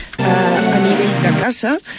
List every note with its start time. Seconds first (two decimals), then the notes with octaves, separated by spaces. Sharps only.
0.18 C3 G3 A#3 A5
0.54 C3 F#3 A3 F#5
0.90 C3 D#3 G3 A#3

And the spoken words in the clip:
eh, a nivell de caça,